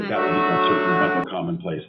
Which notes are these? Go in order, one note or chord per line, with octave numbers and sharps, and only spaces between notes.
F#3 A3 D4 F#4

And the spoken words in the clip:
that that will become certainly much more commonplace.